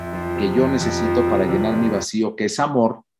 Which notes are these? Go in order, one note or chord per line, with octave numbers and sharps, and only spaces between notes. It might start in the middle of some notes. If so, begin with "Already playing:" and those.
Already playing: F2 E5
F3
C3
F2
F2
F3
C3
F2 D5
F2